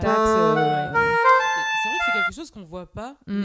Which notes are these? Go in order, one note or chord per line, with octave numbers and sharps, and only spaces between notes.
A3
F#5
A#4
C5
A5
F5